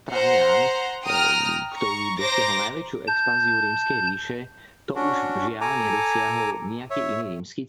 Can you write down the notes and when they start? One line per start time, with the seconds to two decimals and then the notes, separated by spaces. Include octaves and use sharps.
0.11 C5 F#5 A#5
1.05 G5 A#5 D#6 F6
1.76 A#5 C#6
2.19 C5 A#5 D6 A#6
3.07 A5 G6
4.95 C#4 D4 F#4
5.61 A4 G#5 A#5 D6
6.90 C#5 E5